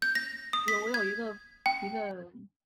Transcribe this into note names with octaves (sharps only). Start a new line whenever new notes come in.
G6
A#6
D#6
B6
G#6
G5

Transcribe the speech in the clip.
有我有一个一个